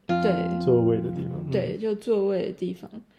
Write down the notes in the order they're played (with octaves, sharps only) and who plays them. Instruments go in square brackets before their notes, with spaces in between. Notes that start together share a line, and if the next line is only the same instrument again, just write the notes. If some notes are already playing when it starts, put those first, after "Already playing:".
[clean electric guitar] F2 [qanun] F4